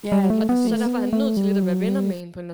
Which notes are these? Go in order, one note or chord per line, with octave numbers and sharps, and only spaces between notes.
G3
A3
B3
A3
B3
A3
G3
F#3
G3